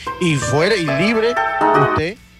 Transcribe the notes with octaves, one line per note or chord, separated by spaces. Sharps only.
C5
D5
D5 E5 G#5
A4 G5
G#3 A3 D#4 F#5
F#4 G4 D#5 F#5